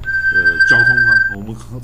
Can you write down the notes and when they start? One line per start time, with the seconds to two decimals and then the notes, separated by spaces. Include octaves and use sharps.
0.06 G6